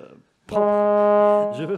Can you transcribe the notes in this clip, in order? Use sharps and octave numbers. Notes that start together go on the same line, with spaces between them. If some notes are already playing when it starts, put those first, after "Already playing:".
G#3